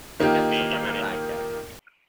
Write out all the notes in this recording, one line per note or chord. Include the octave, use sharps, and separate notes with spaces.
D#3 A#3 D#4 F4 G4